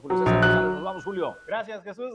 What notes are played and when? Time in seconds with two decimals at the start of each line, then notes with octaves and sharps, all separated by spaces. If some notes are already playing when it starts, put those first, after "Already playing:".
0.10 F#3
0.26 A#1
0.43 F#3 F#6